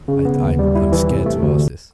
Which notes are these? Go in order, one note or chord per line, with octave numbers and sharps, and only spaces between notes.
C#3
B3
D#2
G3
E4
E3
C3
A3
D2